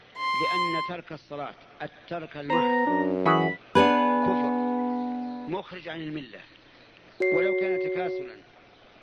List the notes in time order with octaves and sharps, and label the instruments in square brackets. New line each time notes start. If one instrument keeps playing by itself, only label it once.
[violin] C6
[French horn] B3 [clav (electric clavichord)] B4 C5 [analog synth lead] A#5
[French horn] F#2 [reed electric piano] D4
[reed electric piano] E3 [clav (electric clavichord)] F#4 G#4 E5 [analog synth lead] B5
[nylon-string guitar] B3 D4 G#4 B4
[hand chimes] F#4 C#5 C7